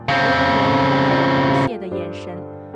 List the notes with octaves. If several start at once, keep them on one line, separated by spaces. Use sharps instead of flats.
C#3 C4